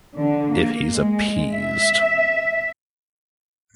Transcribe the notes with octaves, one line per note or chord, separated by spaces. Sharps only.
D3
A#3
G#3
E5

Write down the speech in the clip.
if he's appeased.